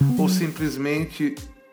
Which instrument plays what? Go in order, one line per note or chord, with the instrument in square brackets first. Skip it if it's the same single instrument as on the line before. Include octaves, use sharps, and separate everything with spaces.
[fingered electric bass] C#3
B3
F#3